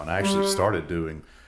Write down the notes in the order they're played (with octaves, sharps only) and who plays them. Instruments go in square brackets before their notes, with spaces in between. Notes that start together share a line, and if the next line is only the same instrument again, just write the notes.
[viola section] G3